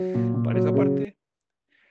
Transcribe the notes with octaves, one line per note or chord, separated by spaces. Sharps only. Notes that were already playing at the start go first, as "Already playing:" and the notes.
Already playing: F#3
A#2
A#2
F#3
C#3